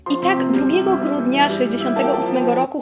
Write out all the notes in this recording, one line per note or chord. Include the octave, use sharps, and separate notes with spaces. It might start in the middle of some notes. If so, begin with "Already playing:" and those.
F3 C6
C3
C3
G3
C3
E4
G3
E3
E4
G3
E3
E4
A#3 A5
G5
F3 A5
F3
F3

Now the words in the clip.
I tak 2 grudnia 1968 roku